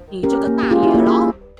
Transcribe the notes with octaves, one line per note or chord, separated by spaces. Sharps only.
C#4 G4 A#4
A#3
G4
C#4 F4 G#4
E4 G4
A#3 E4 G4
F4 G#4